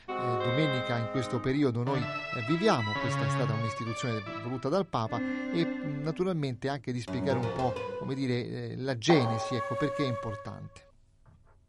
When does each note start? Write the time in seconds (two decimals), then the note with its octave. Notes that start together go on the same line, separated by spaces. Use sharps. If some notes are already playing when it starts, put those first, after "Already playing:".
0.09 G#3 C4 F#4
0.40 C5
1.14 D#4
1.86 D3
2.02 E5
2.48 E4
2.79 B5
2.95 C#3
3.53 C#5
3.86 D5
4.26 E4
5.06 C4 D4
7.08 F#2
7.30 A#2
7.43 F2
7.59 C5
7.76 B4
9.10 C#5 G5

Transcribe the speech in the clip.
eh, domenica in questo periodo noi eh, viviamo, questa è stata un'istituzione voluta dal Papa e naturalmente anche di spiegare un po' come dire eh, la genesi, ecco perché è importante.